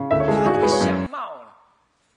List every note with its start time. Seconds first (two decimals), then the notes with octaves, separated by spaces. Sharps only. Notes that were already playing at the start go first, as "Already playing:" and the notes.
Already playing: C#3
0.11 D2 E5
0.20 C#5
0.28 G#3 A4
0.37 G#4
0.45 G#1 F#4
0.54 G#4
0.63 G#3 B4
0.72 C#5
0.81 F#2